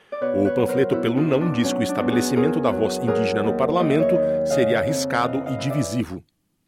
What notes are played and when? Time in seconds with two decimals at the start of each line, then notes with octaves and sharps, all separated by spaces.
0.12 D5
0.21 B2 B4 C#5
0.45 B4 C#5
0.58 F#3
0.69 A#4 C5
0.92 B2 E4 F#4
1.16 D#4 F4
1.28 E2
1.41 D4
1.64 F#3 C#4
1.89 D4
2.00 E2
2.12 F#4 G#4
2.36 E2 G#4 A#4
2.72 F#3
3.07 F#3 G#4 A#4
3.43 D#2
3.79 D#2 D#5
3.90 E5
4.00 C#5 D#5
4.15 D#3
4.50 C#3 D#5 F5
4.87 F2
5.22 E3 D#5 F5
5.46 D#5 F5
5.59 E3
5.70 D5 E5